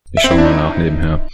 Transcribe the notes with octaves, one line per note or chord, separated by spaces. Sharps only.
E5
C4
E4
D4
D#4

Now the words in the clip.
Ich schau mal nach nebenher.